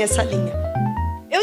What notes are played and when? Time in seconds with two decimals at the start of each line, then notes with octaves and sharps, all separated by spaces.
0.11 E2 C5
0.33 B2 G#3 D5
0.54 E2 D#5
0.64 E5
0.75 B2 G#3 G5
0.86 A5
0.97 E2 A#5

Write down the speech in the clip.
essa linha. Eu